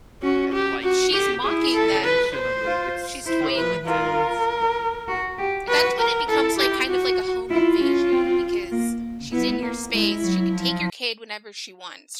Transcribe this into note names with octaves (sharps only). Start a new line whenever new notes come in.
C#4 F#4
G4
F#4
G4
E4 G#4
A4
B4
C5
F4
E4 C5
B4
F4 A#4
F#4
G4
F#4 B4
A#4
E4 A4
G4
F#4
E4 F4
C#4
C4
A#3
B3 E4
A#3
G#3 E4
F#3
F3